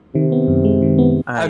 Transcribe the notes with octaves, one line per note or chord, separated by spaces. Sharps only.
C3 D#3
B3
F#2
G#3
D#3
B3